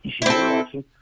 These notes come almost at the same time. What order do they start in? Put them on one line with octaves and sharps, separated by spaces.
E4 C4 A4